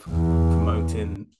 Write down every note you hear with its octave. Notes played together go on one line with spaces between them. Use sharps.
E2